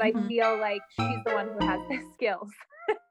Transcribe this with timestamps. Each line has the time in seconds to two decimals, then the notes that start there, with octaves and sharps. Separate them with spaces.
0.14 A#3
0.41 E5 G5 D#6 E6 G6 C#7
0.98 A2 A#3 G5 E6 D#7
1.27 A4 A#4 C#5 E5
1.60 A#1 F3 D#4 A#5 B5